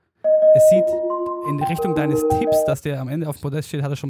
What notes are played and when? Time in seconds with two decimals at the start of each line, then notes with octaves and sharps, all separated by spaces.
0.24 D#5
0.42 D#5
0.58 D#5
0.76 F4
0.93 F4
1.10 C6
1.27 C6
1.45 C6
1.61 G5
1.78 A#4
1.96 D#4
2.13 A#4
2.30 G5
2.47 D#5